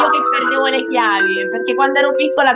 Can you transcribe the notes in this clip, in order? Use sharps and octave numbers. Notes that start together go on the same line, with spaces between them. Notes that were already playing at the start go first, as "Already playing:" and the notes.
Already playing: G4 B4 C#6
E4 D#6
B4 E6
E4 F#6
A4
E4
E4
E4
F#4 G6
B4
F#4
F#4
C5
C5
C5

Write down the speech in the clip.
io che perdevo le chiavi, perché quando ero piccola